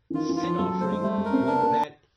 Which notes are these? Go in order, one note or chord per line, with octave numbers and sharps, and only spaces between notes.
E3
D#3 F4
E3
F4
F3
F#3 A4
A3 C5
G#3
G3 A3
G#3
C#4 A#4
C4
B3 D4
A#3